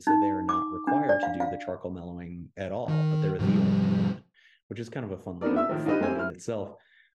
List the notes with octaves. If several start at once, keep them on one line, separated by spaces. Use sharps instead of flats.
D#4
D6
D4
D5
F5
F5
D#3
G#2 C3 F3 G3
B3 D4 D#4 A#4 D5
A#2 E5 E6
A2 D#3 F3
D4 D#4 F4 G4 B4 D#5
A3 A#3 C4 G4 C5 G#5
E4 F6